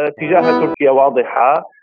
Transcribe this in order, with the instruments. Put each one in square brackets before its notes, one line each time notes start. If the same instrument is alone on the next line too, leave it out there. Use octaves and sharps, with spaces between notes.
[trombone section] A2 G3 E4 B4
[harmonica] B3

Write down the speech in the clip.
تجاه تركيا واضحة،